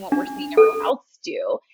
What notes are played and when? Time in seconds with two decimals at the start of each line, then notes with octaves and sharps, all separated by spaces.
0.12 D4
0.57 A4